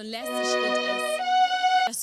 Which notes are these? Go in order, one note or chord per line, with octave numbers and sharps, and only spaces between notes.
B3 F#4 D#5
F#5